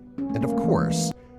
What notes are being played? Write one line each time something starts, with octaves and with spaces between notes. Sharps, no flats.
C#4
A3
A#3
G#3
E3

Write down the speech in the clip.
And of course,